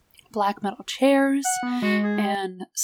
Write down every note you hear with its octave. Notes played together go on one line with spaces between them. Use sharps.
F#5
B3
G#3 F#4
G#4